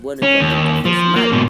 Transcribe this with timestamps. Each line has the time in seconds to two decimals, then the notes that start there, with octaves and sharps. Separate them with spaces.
0.23 C#4
0.40 D#2
0.85 F3
1.16 A#3
1.32 G#2 B2